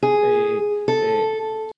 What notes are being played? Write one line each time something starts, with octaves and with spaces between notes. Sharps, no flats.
G#4
A4